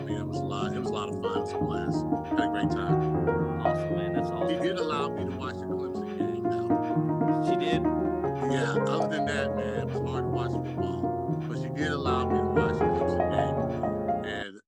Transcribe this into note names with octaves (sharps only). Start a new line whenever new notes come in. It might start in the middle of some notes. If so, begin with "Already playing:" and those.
Already playing: G#1 C#3 F4
F#1 D#4
C#3 F4
G#1 F#4
G#1 G#4
F#2
A#4
A#3 G#4
G#4
D#2
F4
D#2
D#4
A#3
D#4
A#3
D#2
F4
D#3 F#4
F2
A#4
D#3
F3 D#5
F3
A#3
F3 C#5
C#5
F3
A#4
A#1
G#4
F#2
F#3
F#3
G#3 F#4
A#2 F4
A#2 F4
A#3 D#4
F4
D#3
D#4
A#3
D#4
F#3 F4
F4
D#2
D#4
F#3
F4
C#3 G#4
G#4
C#3
A#4
G#3 A#4
C5
G#3 D#5
F5
F1
C#5
G#3
C5
C3 A#4
G#4
F2
F#4
C3
F4
A#3 D#4
F#2 F4
A#3 F4
D#3
C3
F2
F1 F#4
G#3 F#4
D#2 A#4
F2 G#4
C#5
F2
D#5
C#3
D#5
A#1 C#5
G#3 D#5
A#1 F5